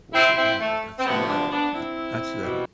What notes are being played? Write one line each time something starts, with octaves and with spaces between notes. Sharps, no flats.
C4 E4
C4 E4
A3
C4
D2 C3 F3 B3
B3 D4
B3 D4
C4 E4
B2 G3